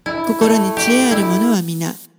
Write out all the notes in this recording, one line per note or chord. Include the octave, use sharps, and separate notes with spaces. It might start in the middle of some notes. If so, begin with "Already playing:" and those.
E4
A3
G4
E4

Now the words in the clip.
心に知恵ある者は皆